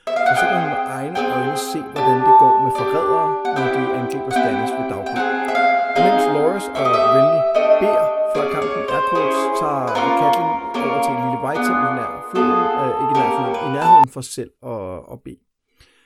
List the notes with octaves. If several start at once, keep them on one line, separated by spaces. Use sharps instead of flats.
E5
F5
F#5
C4 D#4 G#4 G5
C4 D#4 G#4 G5
D4 G4 A5
D4 G4
F#5
C4 E4 G4 G5
F#5
C4 E4 G4 G5
G5
C4 D#4 G#4 F#5
E5
F5
C4 D#4 G#4 F5
A3 D4 G4 E5
D#5
E5
A3 D4 G4 D#5
C#4 E4 G#4 D5
C#5
C5
C#4 E4 G#4
B4
A#3 C#4 F4 A#4
A#3 C#4 F4 A#4
B3 D4 F4 G#4
B3 D4 F4 G#4 A4
A#3 C#4 G4 A#4
B4
A4